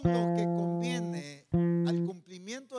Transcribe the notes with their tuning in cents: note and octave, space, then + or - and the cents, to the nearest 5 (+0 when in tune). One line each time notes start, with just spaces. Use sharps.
F3 -30
F3 -35